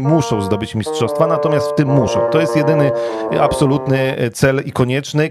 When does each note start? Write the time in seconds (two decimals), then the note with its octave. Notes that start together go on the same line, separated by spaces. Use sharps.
0.05 A#3
0.86 D#3
1.06 D3
1.87 A#2
2.00 C3
2.07 A#2
2.27 A#2
2.48 A#2
2.62 A#2
2.77 A#2
2.93 A#2
3.08 A2
3.28 A#2
3.49 C3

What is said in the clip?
muszą zdobyć mistrzostwa, natomiast w tym muszą. To jest jedyny absolutny cel i konieczny.